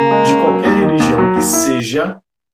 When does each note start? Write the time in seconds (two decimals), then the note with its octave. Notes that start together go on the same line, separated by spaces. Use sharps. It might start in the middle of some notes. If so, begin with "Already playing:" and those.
Already playing: C#3 A#3
0.11 G#3
0.28 C#4
0.47 F#3
0.65 D#2
0.82 D#3
1.00 D#2
1.18 F#3
1.36 D#2
1.53 E4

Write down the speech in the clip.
de qualquer religião que seja